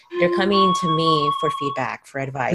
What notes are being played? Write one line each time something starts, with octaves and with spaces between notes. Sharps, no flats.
F4
C#6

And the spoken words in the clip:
They're coming to me for feedback for advice.